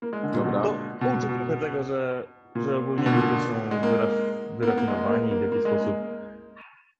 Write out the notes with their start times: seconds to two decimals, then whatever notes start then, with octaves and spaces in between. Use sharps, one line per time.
0.02 A#3
0.13 G#3
0.23 D3
0.34 A#2
0.44 B2
1.01 B2
1.15 B2
1.29 B2
2.55 A#2
2.98 D3
3.06 B2
3.13 A#2
3.22 B2
3.71 G#3
3.83 A#3
4.63 A#3
4.67 B3
4.78 A#3
4.88 G#3
4.98 G#3
5.09 A#3
5.31 A#3
5.52 A#3
5.65 G#3
5.80 A#3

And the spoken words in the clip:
Dobra. To uczy trochę tego, że, że ogólnie ludzie są wyraf, wyrafinowani, w jaki sposób